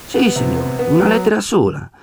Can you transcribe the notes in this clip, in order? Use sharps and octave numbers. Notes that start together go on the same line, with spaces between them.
B3
C3
B3
B3
F#3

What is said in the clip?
Sì, signore, una lettera sola.